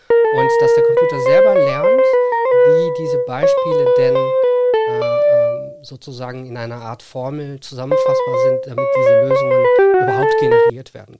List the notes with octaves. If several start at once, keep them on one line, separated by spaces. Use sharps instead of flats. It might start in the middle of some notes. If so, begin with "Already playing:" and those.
A#4
A4
A#4
B4
C5
C#5
D5
C5
C5
B4
A#4
C5
B4
C#5
C5
B4
B4
C5
B4
A4
D5
C5
C5
B4
C5
C#5
C5
C#5
C5
C#5
C5
B4
G4
F#4
G4
A4
A#4